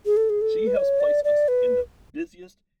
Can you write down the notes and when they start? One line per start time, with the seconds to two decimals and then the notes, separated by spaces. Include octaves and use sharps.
0.06 G#4
0.17 A4
0.30 G#4
0.41 A4
0.67 B4
0.76 C#5
1.00 D5
1.24 D5
1.48 B4